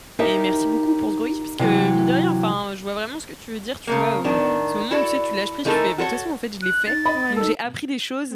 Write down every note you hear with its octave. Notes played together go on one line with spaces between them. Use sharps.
D#4 G4 A#4 C#5 E5
C3 E3 F#3
C#3 A3 A#3
A2 D#3 D4
E4 F#4 A4 D5
E3 A3 D#4 F#4 A4 A#4
F#4 A4 C5 C#5
F#6
D#4 A6
D#5 B5
D#4 A4 E6